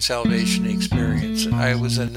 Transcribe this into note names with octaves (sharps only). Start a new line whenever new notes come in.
F#3 A3
G#1 D#2 A#2 B3
A3
A#2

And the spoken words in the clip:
salvation experience. I was an